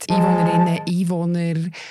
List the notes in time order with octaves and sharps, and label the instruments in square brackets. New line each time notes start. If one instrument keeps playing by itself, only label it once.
[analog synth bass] F3 [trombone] G#3 [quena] A5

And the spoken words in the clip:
Einwohnerinnen, Einwohnern